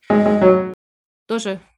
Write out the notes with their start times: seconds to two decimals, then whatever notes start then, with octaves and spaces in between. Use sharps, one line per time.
0.10 G#3
0.26 G#3
0.41 F#3